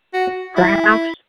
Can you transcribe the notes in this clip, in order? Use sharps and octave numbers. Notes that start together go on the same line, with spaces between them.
F#4
E4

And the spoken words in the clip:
Perhaps